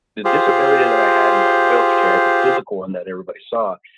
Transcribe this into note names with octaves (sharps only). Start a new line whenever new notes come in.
F4 G4 G#4 C5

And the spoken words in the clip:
The disability that i had in my wheelchair the physical one that everybody saw